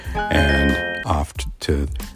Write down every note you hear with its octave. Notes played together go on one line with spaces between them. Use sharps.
G#3 G#5 F#6
C#3 C5 G6 D#7 G7
F2 A#6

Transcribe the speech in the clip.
and off to